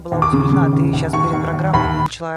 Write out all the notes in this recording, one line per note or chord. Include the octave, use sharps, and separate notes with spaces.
D#2
D6
C#3
C#3
D#2
D#2
D#2 C#6
D#2
D#2
D#2 B5